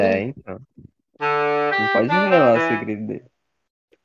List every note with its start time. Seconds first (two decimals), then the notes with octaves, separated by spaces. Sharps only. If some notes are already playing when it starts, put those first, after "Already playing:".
1.21 D3
1.71 G4
2.09 D4
2.30 C4
2.54 E3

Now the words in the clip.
É, então. Não pode revelar o segredo dele.